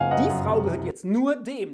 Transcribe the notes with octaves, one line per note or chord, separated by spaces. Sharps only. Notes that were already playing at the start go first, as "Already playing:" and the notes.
Already playing: F#1 C#3 F3 F5 F#5 G#5
F#2 D#5 F#5
F#2
C3
C2